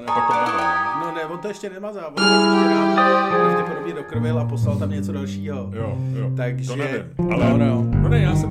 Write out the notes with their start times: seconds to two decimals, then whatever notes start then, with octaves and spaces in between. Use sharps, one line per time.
0.08 A4 G#5 A#5 C#6 D#6
0.31 B3 D4
0.46 E4 C#6
0.58 G4 G#5
2.17 G3 E4 G#4 F6
2.54 G4
2.97 C5 D5 D#6
3.30 F3 G#4
4.14 A#2
4.63 G2
5.80 C3
7.19 F3
7.42 A#2
7.93 G1
8.28 D#3